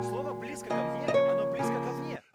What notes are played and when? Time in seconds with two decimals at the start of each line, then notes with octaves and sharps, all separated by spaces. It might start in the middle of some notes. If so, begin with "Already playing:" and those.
Already playing: A#2 G#3 F#4
0.70 C#3 F3 A#3 D#5
1.08 D#5
1.14 C#5
1.59 C#3 F3 A#3